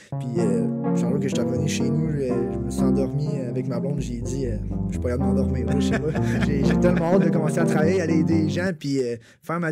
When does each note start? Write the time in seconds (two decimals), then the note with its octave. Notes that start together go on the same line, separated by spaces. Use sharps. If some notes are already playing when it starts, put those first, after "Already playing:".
0.12 C#3
0.36 F3 A#3 C#4
0.60 C#3
0.84 F3 A#3 C#4
1.08 G2
1.32 E3 A#3
1.57 G2
1.80 E3 A#3
2.04 C2
2.29 C3 G3 C4 F4
2.53 C2
2.77 C3 G3 C4 F4
3.02 C3
3.26 F3 G#3
3.49 C3
3.74 F3 G#3
3.98 G#1
4.22 G2 F3
4.46 G#1
4.70 G2 F3
4.94 E2
5.19 C#3 G3 C4
5.43 E2
5.67 C#3 G3 C4
5.91 C2
6.15 A#2 F3 A#3
6.39 C2
6.63 A#2 F3 A#3
6.87 C#3
7.12 E3 G3 A#3
7.35 C#3
7.60 E3 G3 A#3
7.84 G2
8.08 F3 C4
8.32 G2